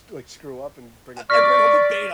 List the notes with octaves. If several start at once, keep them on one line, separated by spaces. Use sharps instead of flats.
D5 C#6 F6 A#6 B6